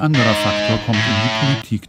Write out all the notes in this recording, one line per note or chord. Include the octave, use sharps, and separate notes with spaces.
G#2
A2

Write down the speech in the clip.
anderer Faktor kommt in die Politik,